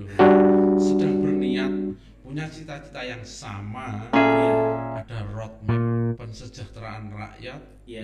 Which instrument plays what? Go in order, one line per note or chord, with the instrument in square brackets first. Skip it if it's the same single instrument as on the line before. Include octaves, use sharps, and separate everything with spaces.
[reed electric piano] G3 D4 F#4
[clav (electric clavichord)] A#2 G#4 [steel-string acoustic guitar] C#4 E5 [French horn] A4
[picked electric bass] A#2